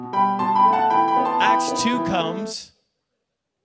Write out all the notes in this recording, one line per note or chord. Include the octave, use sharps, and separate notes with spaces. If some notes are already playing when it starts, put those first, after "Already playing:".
Already playing: B2
G3 G5 B5
B2 A5 C6
G5 B5
A3
F#5 A5
E3 G5 B5
G5 B5
B3
A5 C6
E3 G5 B5
B3
E3
A3